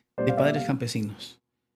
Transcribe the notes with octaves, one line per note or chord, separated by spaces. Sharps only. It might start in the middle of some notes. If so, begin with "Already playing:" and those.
A#2 G3 B3 C5 D5
F5
D5 E5
F5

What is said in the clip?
de padres campesinos.